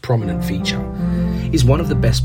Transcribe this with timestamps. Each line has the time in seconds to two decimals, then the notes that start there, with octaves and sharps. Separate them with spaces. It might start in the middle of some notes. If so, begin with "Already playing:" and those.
0.20 C2 A#2 D3 F3
0.59 E3 G3
0.97 C2 A#2 F3 A3
1.73 F2 C3 G3 A#3